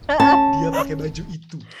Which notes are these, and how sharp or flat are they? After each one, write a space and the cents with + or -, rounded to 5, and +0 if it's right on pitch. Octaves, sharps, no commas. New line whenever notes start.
C#4 -5 A5 +0